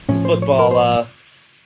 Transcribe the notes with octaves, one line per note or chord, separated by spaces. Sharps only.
A2 F3 C#4
C5
C#5
A#4
C5